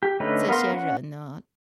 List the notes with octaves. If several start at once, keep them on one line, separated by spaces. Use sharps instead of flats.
G4
D3 A3 C#4 D#4 B4
B3 A#4 F5 C6
C#4 F#5